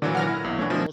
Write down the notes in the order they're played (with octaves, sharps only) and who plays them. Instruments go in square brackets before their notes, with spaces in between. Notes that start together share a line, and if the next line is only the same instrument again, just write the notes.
[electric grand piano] A#2 E3 F#3 [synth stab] D3
[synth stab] F#5 F6 A#6
[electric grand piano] E4
B1
[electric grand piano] E3 C#5 [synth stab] A3 D4
[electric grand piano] B2 F3